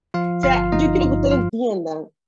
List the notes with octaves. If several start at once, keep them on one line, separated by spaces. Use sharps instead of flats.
F3 F4 F5
G1 F4 F5
G1 D#4 D#5
G2
F3 F4 F5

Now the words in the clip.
sea, yo quiero que ustedes entiendan